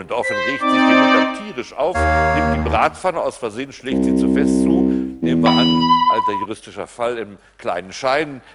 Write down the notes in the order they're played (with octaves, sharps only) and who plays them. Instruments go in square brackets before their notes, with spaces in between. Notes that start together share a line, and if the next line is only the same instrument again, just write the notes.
[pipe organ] C5 [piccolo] B6
[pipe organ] C4 D#4 D5 [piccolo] D6
[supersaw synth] D#2 [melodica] A#3 C#5 F5
[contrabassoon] C2
E2
[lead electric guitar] B5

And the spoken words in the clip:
Und daraufhin regt sich die Mutter tierisch auf, nimmt die Bratpfanne aus Versehen, schlägt sie zu fest zu. Nehmen wir an, alter juristischer Fall im kleinen Schein.